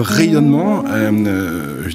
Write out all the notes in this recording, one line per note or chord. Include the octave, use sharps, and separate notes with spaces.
G#3
G#3
A#3
C#4
C#4
E4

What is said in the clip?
rayonnement, je